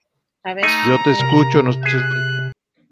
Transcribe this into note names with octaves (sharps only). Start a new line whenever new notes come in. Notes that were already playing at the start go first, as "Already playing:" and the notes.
A3 D#4 G#5 A#5
C3 A#4
G#4 E5 F#6